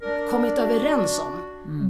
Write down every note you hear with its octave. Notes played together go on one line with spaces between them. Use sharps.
D4 A#4
F#4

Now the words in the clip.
kommit överens om mm.